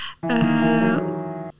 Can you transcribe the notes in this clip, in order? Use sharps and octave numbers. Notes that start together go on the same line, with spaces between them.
E3
D#3
E3
F#3